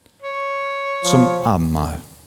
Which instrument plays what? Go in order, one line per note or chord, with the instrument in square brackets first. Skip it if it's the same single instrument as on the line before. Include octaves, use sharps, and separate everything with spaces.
[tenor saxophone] C#5
[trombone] F3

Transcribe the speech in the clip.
zum Abendmahl.